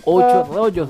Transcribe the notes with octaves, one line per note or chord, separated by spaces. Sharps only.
B3